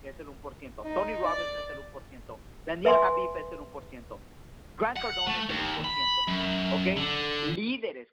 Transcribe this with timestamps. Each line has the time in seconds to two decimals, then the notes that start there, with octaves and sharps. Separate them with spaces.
0.84 D#4
1.26 D5
2.85 B4 E5 G#5 C6
4.97 F#5
5.27 A3
5.49 D#2
5.84 B5
6.28 F#2
6.97 D3